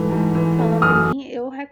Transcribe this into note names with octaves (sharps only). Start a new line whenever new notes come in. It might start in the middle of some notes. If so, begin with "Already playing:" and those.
Already playing: G#2 E3 A3
G#2
E3
A3
F#2 D#6 F6